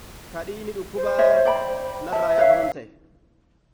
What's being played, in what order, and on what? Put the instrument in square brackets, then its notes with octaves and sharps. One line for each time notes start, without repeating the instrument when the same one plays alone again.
[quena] C5
[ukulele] C#5 D#5 E5
D5 G5 B5
[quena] E5 [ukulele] A5
[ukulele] B4 C#5 F5